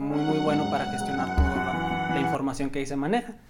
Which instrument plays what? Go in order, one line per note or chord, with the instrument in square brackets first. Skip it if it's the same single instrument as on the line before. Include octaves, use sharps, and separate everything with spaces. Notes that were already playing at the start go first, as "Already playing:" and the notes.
Already playing: [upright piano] G#3
[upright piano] C#4 [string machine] F#5
[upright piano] F#3
G#2
E1
E1
E1
F#2
F#2
F#2
E3
E3
E3